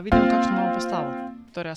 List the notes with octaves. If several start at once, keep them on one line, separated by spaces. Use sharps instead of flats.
A#3 C4 F4 F5